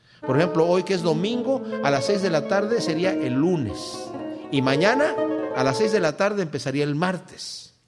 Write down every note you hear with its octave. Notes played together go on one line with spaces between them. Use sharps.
D#4 A4
F#4
A#4
A4
A3
A3
C4
C#4
A3
A#3
A3
C5
C#5
F3
C#5
F#3 D#5
A3 C#5
C#5
D#4
F4
F#4 C5
D#4
F4 C5
D#4 A#4
F#4 C5
F4
F#4
F4
C#4
D#4
F#4
A4
A#4 C#5
A4
F4
F#4 D#5
D#4 D#5
C#5
F#4 C5
A4 A#4
A4 C#5
F#4 C#5